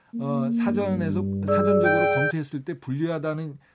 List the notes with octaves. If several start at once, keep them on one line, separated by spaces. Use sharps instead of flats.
A#3
G2
G#4 D5 E6
G5